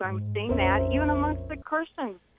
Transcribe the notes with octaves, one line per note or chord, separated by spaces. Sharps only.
G#2
A#1 F2 C#4 A#4 C5 E5